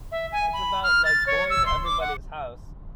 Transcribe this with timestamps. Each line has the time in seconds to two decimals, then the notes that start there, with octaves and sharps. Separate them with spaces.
0.12 E5
0.32 G#5
0.53 B5
0.83 F6
1.05 A6
1.27 C#5
1.50 E6
1.66 C6
1.85 D6
2.01 F#5